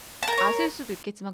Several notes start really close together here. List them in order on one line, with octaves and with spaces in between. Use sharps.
A5 A#4 A#5 C#5